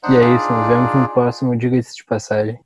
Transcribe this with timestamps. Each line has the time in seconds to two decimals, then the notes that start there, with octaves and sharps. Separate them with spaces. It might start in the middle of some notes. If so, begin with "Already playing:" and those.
0.03 D4 D#4 C5 F#5
0.21 D4 D#4 F4 G#4 D5